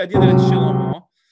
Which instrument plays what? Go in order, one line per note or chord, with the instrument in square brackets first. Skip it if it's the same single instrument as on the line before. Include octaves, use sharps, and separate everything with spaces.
[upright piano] C#2 C3 F#3